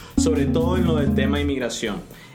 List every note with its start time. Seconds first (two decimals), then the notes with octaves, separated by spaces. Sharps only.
0.18 E2 B3 C#4
0.39 C#3
0.47 A#3 C4
0.63 E2
0.73 C4
0.77 A3 B3
0.85 C#3
1.06 E2 G#3 A#3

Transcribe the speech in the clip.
sobre todo en lo del tema de inmigración.